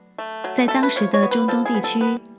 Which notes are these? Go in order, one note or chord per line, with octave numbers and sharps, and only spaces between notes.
A3
F#3
A3 A4
B4
F3 C#5
C#5
B3
B4
F3 A4
G#4
B3
A4
B3 B4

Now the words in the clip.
在当时的中东地区，